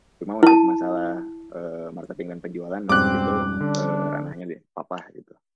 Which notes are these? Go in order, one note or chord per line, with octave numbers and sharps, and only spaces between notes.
E4 A5
F2 G#2 B2 G3 C4 C#4 D6 F#6
D3 D4